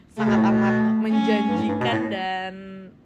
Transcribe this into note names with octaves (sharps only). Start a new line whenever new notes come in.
C#3 A3
B2
A2
B2
A3
C#4
G2
A2
G2
B2
A2